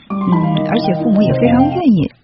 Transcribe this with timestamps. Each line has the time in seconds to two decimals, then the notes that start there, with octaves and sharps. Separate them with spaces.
0.10 G3 D6
0.21 C6
0.32 D#4 B5
0.43 F5
0.54 D#3 D#5
0.70 F5
0.77 D#3
0.84 G5
0.99 D#4 D#5
1.14 D#5
1.22 C3
1.30 C5
1.44 F2 F5
1.59 G5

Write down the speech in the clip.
嗯，而且父母也非常愿意。